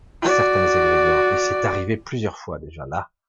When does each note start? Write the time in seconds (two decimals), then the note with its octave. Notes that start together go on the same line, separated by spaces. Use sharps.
0.22 F#4 D5